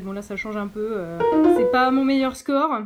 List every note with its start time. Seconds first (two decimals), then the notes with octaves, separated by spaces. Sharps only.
1.20 A#4
1.32 D#4
1.44 F4
1.56 B4